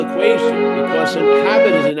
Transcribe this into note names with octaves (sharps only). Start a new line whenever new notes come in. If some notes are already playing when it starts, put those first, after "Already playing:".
Already playing: F#3 A#3 C#4
A#4
G#4
F#4
F#3 A#3 C#4 G#4
C#5